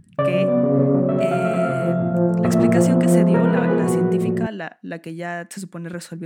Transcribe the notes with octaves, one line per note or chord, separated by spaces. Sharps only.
C#3 D5
F#3
B3
C#3
C#3
F#3
C3 E5
F3
F5
A3
E5
C3 F5
C3
F3
A#2
F3
A3
A#2 E5
A#2
F3
B3
F3
G#3
C3 A#4
B4
B3
B4
F3 G#4
A#2 F#4
F#3
A3
A#2